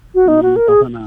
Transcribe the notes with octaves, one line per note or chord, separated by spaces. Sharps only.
F#4
D#4
F#4
A#4
G#4